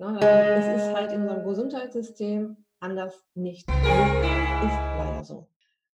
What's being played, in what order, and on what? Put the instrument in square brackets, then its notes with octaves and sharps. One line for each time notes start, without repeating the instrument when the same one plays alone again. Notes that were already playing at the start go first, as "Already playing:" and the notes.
[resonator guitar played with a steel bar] G#3
[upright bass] C#2 [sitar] B3
[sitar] C4 G#4 A#4
G#2 E4